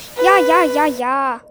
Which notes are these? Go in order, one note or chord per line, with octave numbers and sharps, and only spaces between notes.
B4